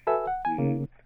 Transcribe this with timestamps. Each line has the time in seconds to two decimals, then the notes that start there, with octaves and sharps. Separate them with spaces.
0.07 F#4 A4 B4 E5 G#5 E6
0.27 F#5
0.45 G#5
0.58 C#3 A#3